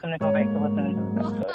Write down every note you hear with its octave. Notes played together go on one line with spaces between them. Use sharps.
G#2 C#5
A#3
G#2
F#3
G#2
A#3